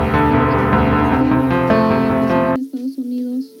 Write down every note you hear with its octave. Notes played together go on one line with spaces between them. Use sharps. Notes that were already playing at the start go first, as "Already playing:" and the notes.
Already playing: E1 D2 G3
D3
E1
G3
D2
D3
C3
C3
F3
A3
C3
C3
F3